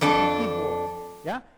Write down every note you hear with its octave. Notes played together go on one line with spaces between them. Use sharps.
F2 D4 A4 A5